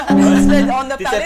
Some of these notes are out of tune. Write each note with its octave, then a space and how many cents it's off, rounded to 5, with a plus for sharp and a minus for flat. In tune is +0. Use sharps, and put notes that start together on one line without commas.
G3 +0 C#4 +10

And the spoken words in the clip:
On a T'étais parlé.